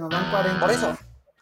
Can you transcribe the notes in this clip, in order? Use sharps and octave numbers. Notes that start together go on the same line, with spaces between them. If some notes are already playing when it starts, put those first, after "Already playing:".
E2 E3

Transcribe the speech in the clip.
nos van 40. Por eso.